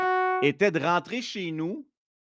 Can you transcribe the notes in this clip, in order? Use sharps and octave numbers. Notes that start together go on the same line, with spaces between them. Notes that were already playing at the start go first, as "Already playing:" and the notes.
Already playing: F#4